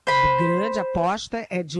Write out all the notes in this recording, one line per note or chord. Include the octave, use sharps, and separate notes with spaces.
C5 B5